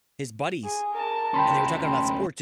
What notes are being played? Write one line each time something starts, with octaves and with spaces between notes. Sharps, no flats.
G#4
A#4 A5
D2 C#4 G5 B5 C6